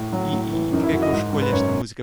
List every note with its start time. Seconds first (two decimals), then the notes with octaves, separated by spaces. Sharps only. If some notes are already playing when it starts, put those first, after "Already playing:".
Already playing: A2
0.12 F#3
0.33 A2
0.53 E3
0.68 C#4
0.73 F#2 D#4
0.83 E4
0.93 F#2 F#4
1.02 D#5
1.12 G#2
1.33 G#2
1.42 B4
1.53 F#2 C#5